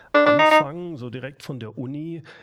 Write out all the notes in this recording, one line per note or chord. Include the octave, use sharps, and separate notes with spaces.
D4
D4
D#4
D#4